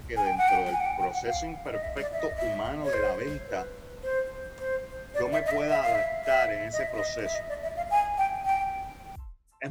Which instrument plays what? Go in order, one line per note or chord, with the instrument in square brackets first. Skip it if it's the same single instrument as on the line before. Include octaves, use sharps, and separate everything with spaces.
[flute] G#5
G5
F#5
G5
G#5
F#5
G5
G5
F#5
F5
D#5
E5
D5
E5
D#5
E5
C#5
C5
B4
C5
C5
D5
E5
D#5
E5
E5
F5
E5
E5
D#5
E5
E5
D#5
E5
D#5
D5
E5
F5
G#5
G5
G5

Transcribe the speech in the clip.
que dentro del proceso imperfecto humano de la venta, yo me pueda adaptar en ese proceso. Es